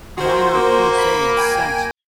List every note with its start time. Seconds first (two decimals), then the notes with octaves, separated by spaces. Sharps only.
0.18 F4 F#4 G#4 A#4 C5
0.55 A#3
0.98 B5 B6
1.37 G5 G#5